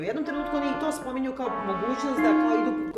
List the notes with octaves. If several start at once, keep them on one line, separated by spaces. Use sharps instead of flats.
D4 F4
A3 C#4
D#4 F4 C7